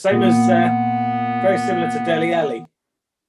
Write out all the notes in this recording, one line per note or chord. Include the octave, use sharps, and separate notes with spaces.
A#2 B3